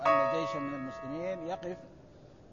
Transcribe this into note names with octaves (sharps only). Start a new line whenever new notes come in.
C#5 E5 A#5 C#6 D#6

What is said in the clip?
أن جيشا من المسلمين يقف